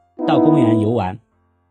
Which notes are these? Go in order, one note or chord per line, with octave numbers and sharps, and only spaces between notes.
B3 D#4 E4